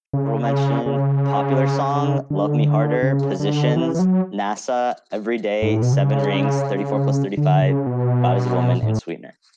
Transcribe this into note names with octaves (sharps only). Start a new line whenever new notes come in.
C#3
C#3
D3
C#3
D3
E3
E3
F#3
G#2
A2
B2
C#3
D3
C#3
B2
A2